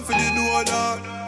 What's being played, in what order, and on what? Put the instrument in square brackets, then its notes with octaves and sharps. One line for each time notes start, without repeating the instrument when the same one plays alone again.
[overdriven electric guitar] G#5